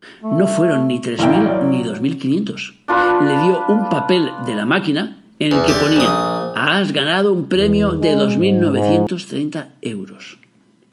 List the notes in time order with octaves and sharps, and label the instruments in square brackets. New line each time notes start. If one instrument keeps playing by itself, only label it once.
[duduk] A3
[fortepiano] A1 A#3 G5 [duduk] E4
[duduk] F#3 [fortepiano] D5
[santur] D4 F4 B4
[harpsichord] E2
D3 G4
A#1 D#6
[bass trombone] E2
G#3
G#2
G#2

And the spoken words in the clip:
No fueron ni 3.000 ni 2.500. Le dio un papel de la máquina en el que ponía Has ganado un premio de 2.930 euros.